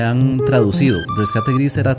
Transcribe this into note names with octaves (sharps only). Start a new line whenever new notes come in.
C#3
G#4
F3
G6
D6
G#2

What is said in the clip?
han traducido. ¿Rescate Gris será